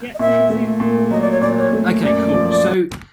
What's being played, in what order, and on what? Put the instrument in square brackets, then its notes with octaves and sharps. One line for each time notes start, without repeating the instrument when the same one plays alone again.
[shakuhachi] D#5
[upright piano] A#2 [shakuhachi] E5
[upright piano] A3
A#2
[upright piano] F#3 [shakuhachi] D#5
[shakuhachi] D5
C#5
[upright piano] A#2 [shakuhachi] D5
[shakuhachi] C#5
[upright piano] A3
[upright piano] F#2 [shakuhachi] D5
[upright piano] F3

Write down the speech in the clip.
Yeah, we can see. We can. Um, okay, cool. So